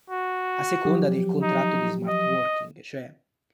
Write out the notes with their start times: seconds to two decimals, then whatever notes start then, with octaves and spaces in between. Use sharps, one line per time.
0.10 F#4
0.85 F3 F#3 G4
1.42 D#4
2.08 D#5